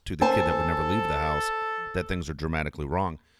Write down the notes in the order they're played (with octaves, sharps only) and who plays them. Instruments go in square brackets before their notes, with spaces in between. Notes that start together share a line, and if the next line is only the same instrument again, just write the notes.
[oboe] A4 [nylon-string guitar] C5 G#5 A5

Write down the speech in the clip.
to the kid that would never leave the house. That things are dramatically wrong.